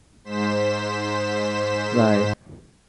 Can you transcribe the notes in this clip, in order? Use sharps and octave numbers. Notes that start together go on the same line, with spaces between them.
G#2 C5 B6 E7